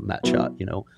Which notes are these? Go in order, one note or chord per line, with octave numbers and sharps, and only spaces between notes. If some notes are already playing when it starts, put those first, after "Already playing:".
B2 F#3 B3 E4